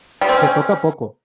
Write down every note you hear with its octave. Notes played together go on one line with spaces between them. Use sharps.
G3
C4
C#4